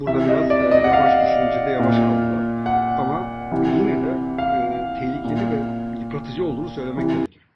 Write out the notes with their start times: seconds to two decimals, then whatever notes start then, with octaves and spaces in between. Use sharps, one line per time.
0.06 C3 E3 E5
0.29 D#5
0.50 D5
0.71 D#5
0.84 F#5
0.93 F5
1.80 A#2
2.66 F#5
3.51 C3 E3
4.38 F5
5.24 A#2
6.96 C3 E3